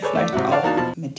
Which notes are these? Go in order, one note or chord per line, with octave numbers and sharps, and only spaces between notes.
G#4 A4 B4 C#5 D5
A3 E4 D5
G#2 C3 E4 F#4
C#5 D5 F5 F#5 A5 D6
E2 A#3 D4 D#4 F#4 A5
B2 F3 A5